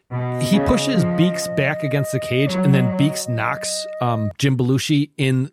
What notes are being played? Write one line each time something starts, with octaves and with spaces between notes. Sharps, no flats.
B2 D#5
C#3
F3
F#3 C#5
D#5
C#5
D#5
D#5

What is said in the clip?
he pushes Beeks back against the cage, and then Beeks knocks um, Jim Belushi in